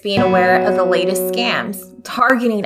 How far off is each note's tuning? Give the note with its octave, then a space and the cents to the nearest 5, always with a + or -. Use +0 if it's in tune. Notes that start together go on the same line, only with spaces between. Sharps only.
F#3 +0 B3 +0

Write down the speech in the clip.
being aware of the latest scams, targeting